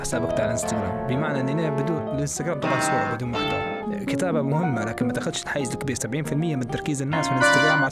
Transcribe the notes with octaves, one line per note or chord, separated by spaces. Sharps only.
E2 E4
F3 F#3 A3
F#2 C3 D#3
G2 A4
C#4
A#3
A#4
F#5
D5
B3
C#4 D#4 F4
D5 B5 F#6